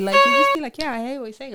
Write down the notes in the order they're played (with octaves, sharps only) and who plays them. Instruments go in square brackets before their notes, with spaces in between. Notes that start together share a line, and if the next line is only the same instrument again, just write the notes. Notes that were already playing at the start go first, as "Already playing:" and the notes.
[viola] C#5